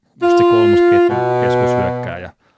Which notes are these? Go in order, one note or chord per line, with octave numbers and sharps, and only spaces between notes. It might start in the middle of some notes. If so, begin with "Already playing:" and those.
F4
B2